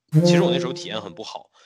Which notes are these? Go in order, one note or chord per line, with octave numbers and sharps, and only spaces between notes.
D#3
F3